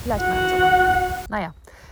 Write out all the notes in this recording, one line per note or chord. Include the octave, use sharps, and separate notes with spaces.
F#4 F#5